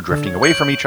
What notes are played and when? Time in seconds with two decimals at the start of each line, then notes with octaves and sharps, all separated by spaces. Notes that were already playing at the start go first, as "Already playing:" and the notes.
0.11 D3 A4
0.26 C#5
0.43 G6 D7 F#7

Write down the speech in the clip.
drifting away from each